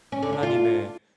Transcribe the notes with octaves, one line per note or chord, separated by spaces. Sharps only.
C#4
D3
D4
F4